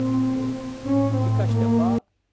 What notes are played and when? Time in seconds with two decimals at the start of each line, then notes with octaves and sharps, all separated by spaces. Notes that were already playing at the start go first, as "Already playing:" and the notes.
Already playing: A#2 C4
0.85 A2 C#4
1.20 C4
1.54 A#3